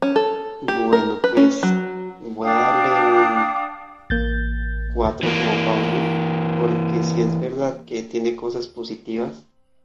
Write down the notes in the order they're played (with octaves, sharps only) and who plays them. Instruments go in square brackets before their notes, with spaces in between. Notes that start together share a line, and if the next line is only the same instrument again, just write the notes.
[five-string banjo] C#4
A4
G4
A#4
B4
C#4
F#3
[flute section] D4 F5 G5 D#6
[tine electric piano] A1 [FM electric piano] A#3 G6 A6
[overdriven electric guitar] E3 A#3